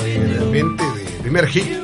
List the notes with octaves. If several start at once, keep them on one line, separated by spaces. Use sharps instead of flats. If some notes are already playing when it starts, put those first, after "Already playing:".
F#2 C#3 A3 C4
G2 A3
D6
A5 C#6 D6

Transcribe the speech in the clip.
Eh, realmente, de, primer hit,